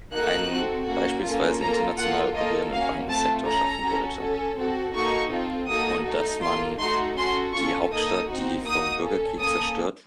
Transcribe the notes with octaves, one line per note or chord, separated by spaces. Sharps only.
A#3 D#4 F#4 A4 F#6
C4 F#4 A4
A#3 C#4 F#4
A#3 C#4 F4 A4
A#3 F4 A4 A#5
A#3 F4 A4 F#5
A#3 F4 A4 D#5
A#3 C#4 F#4 F5
A3 C4 F4 A4 A5
C#4 A4 A#5
C#4 F#4 A4
C#4 A4
C4 F#4 A4
A#3 D#4 F#4 A4 C#6
C4 F4 A4
A#3 D#4 F#4 A4 D#6
A3 D#4 A4
A#3 F4 A4 C6
A3 D#4 F#4 A4 C6
C#4 F#4 A4 C6
C#4 F4 A4 C#6
A#3 D#4 A4 D#6
C4 D#4 F#4
A#3 D#4 F#4 D#6
C#4 A4
A#3 C#4 A4 D#6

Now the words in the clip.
einen beispielsweise international operierenden Bankensektor schaffen wollte. Und dass man die Hauptstadt, die vom Bürgerkrieg zerstört